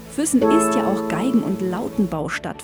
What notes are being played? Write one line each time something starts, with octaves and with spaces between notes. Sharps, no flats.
A3 E4 G#4 A4 C#5